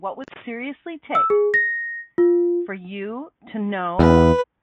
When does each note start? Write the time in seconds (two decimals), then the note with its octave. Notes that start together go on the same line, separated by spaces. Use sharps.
1.15 E6
1.30 G#4
1.54 A#6
2.18 F4
3.99 E2 B4